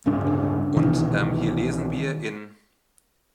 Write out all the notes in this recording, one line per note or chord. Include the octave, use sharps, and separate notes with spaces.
D1 G2 C#3 D4
C2 B2 D#3 E3